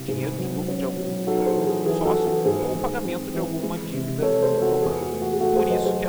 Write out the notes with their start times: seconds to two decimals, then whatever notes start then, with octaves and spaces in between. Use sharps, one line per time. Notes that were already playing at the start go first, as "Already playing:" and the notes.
Already playing: C2
0.08 G#2 G#4
0.38 F#3
0.68 C#4
0.97 F#3
1.27 D#4 F#4 A4
1.46 G#4 C5
1.57 E3
1.67 G#4
1.85 E3 G#4
2.05 F#4 A4
2.15 E3
2.26 F#4 A4
2.45 G#2 G#4 C5
2.75 G#2
3.05 C4
3.34 E3
3.63 G#3
3.93 C3
4.22 C3 A4 C#5
4.42 G#4 C5
4.52 G#3
4.62 F#4 A4
4.82 E2 G#4
5.01 F#4
5.12 A3
5.21 F#4
5.33 G#4
5.41 A3 F#4 A4
5.56 G#4 C5
5.70 F#3 C5 D#5
5.85 G#4 C5